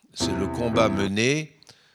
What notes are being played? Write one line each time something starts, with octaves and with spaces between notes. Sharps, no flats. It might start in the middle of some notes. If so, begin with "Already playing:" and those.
E2 C3 E3
E2 C3 E3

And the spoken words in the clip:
c'est le combat mené